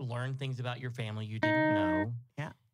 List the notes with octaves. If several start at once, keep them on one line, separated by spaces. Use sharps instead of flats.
D#4